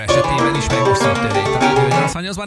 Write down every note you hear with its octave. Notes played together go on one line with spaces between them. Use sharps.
D4 F4 C#5
E3
A#3 E4
A3
E4 A4 C#5
G3
A#3 C#4
A#3
D4 G4
A3
C#4 G4 A#4
C#3
E3 A3 C#4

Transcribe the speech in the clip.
esetében is, mely most szólt tőle itt a Rádió 88-ban.